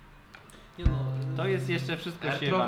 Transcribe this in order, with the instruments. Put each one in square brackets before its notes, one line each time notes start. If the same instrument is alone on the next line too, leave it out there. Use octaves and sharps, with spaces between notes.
[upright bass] C3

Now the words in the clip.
Nie no, To jest jeszcze wszystko się Ertrowen?